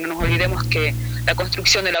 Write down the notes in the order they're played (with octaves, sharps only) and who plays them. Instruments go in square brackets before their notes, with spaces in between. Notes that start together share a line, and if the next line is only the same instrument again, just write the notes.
[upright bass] A#1 D#4